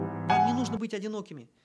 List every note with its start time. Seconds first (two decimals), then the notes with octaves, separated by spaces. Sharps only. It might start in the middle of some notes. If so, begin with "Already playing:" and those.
Already playing: G#2 E3 G3 B3
0.30 F#5 G#5